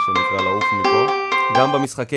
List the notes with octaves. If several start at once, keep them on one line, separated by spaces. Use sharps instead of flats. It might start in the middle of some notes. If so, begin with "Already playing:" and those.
Already playing: D6
C5
C5
C5
G4
G4
C5
G5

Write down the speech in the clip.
שנקרא, לעוף מפה. גם במשחקי